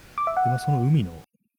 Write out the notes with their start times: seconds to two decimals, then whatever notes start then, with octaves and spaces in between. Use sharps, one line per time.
0.18 D6
0.27 E5
0.37 F#5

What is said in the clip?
で、まあ、その海の